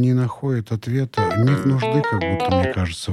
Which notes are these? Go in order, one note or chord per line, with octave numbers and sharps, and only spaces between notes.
A4
E5
F#2
A3
A#4
E3
B3
C4
C3